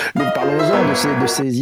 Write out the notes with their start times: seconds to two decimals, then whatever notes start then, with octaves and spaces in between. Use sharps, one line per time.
0.16 D#5 F5
0.40 F4 G#4 C5
0.59 E5
0.73 G1 B3 A#4 G#6
1.20 F#4 A#4